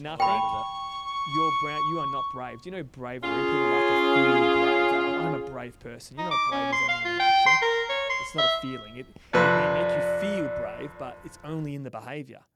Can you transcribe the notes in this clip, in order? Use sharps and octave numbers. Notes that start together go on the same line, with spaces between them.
G5 B5 C#6
C#4 F4 G#4
D#4
D6
C#4
C6
F5
F4
G5
C6
A#4
C#5
C6
E5
F2 C3 B4 D5